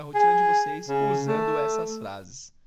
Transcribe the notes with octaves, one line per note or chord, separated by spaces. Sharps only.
G#4
C#3
A3